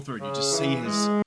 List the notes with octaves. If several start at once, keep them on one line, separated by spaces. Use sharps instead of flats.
C#3
E3
G#3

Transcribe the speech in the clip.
through and you just see his